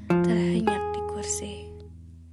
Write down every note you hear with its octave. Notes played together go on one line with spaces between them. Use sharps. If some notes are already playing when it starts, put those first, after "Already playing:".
F3
G#4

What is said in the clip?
terhenyak di kursi.